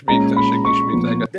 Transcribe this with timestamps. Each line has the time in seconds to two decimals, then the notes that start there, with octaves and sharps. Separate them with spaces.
0.08 A#2 G#3 C#4 A#5
0.36 B5
0.65 C#6
0.93 A#2 F3 B3